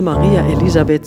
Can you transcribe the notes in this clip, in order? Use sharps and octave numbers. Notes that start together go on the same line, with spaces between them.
D2
G#1 C#2